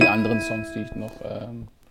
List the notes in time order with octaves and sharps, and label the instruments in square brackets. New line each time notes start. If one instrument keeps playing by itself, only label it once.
[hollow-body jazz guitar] E4 [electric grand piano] D#7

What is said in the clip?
die anderen Songs, die ich noch ähm,